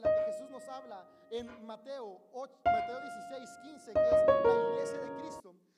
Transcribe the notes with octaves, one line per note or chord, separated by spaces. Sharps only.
D#5
F5
D#5
D#5
C#5
A#4